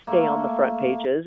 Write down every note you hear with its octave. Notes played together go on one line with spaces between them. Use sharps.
A3 A#3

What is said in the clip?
stay on the front pages